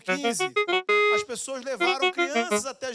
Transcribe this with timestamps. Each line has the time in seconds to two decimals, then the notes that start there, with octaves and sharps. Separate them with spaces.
0.08 F#3
0.24 A#3
0.40 F#4
0.56 G#4
0.68 F4
0.73 F#4
0.89 G#4
1.81 F4
1.86 F#4
2.02 F#4
2.18 F4
2.35 A#3
2.51 G#3